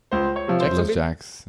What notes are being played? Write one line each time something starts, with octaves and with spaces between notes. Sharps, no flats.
C#2 C5
C#5
C3 F3
C5